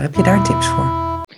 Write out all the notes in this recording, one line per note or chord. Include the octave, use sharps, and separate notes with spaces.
E1 B2 E4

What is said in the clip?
Heb je daar tips voor?